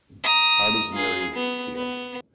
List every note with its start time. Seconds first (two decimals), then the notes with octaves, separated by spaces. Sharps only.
0.24 A#5 D#6
0.93 F4 G#4
1.34 B3
1.75 B3